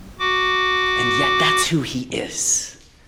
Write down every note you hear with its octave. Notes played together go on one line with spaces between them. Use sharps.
F#4 D6